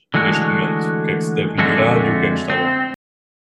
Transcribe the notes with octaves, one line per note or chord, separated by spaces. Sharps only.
D3 E3 G#3 A3 F#4
F2 D3 G#3 A3 F#4
C4